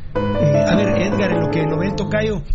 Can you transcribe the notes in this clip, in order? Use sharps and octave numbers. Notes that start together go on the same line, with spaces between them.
G#2 B4
G#2 D5
D4 E5
A1 D5
A1 C#5
A1 B4
D4 G#4
D4 A4
G#4
G#1 A4
G#1
G#1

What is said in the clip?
Eh, a ver, Edgar, en lo que lo ve el tocayo,